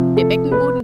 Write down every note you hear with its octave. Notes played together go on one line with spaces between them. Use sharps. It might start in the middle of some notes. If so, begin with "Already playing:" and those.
Already playing: C3 F3
A4
B4